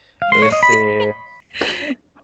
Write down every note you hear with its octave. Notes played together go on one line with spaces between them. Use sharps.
F5
C6
C#5
D#5
B5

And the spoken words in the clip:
es... Eh,